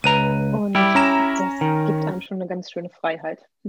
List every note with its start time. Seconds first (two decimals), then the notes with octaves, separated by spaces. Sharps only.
0.04 C#2 B4 A#5 D#7
0.75 G3 E4 G4
0.95 C#4 A#5 E7
1.61 D#3